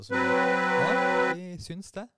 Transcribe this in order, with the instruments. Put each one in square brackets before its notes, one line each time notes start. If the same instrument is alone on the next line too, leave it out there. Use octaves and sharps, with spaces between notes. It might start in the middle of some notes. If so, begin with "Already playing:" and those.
[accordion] F#3 C4 B4